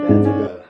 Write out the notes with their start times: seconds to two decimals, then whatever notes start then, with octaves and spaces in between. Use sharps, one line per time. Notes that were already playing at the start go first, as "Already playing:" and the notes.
Already playing: D4
0.09 G#2
0.25 C#4